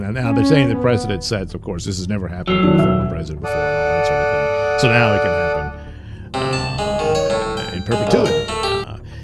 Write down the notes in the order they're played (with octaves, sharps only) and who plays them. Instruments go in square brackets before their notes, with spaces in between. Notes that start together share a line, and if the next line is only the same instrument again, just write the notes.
[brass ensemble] C#4
B3
[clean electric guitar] F#3 [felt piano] E6 C7
[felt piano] D#3 E3 D4
E1 E5 E6
[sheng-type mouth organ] A4 D5 F#5 D#6
[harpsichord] C3
A5
G#3
D#3
C#5
A2
G5
G#3
A#1
A#4
A3
G4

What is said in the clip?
that now. They're saying the precedent sets. Of course, this has never happened to a former president before, and all that sort of thing. So now it can happen uh, in perpetuity. Uh,